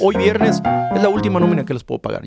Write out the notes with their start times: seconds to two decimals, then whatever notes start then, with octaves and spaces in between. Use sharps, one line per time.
0.15 F#2 A#4 C5
0.41 C#3 F3 G#3 E5 F#5
0.65 B2 F5 G5
0.91 G3
1.16 G#2
1.40 F3 G#3